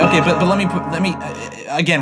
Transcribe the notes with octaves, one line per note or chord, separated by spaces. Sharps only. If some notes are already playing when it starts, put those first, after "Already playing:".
F1 C#3 D#5 G#5 D#6 E7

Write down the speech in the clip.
Okay, but but let me put, let me uh, again.